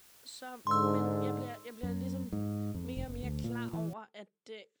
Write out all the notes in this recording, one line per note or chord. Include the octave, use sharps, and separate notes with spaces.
G#2 D3 C6 E6
F#2
G#2
F2
F1
F#1
D2
A#2
E3